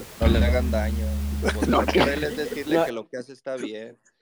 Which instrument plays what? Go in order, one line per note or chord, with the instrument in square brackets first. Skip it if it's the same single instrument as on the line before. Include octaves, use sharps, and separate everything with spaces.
[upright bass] D2 G#3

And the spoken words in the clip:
No, no le hagan daño. Votar por él es decirle No. que lo que hace está bien.